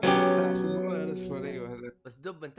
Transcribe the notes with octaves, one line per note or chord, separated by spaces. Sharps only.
F#3 B3 C#4 G4